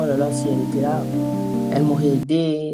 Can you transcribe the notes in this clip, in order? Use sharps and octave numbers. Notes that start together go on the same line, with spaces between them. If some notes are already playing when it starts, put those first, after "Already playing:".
Already playing: A#3
C3
D4
C3
D#4
G3
A#3 C4
C3
C3 D4
G3
A#3
D#3
D#3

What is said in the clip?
oh là là, si elle était là, elle m'aurait aidé.